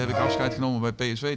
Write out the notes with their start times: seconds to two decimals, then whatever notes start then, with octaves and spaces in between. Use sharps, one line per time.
0.14 C#5
0.17 F5
0.20 E4
0.22 D#4
0.25 A#4